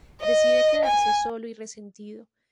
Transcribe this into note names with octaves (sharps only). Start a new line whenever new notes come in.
D#5
G#5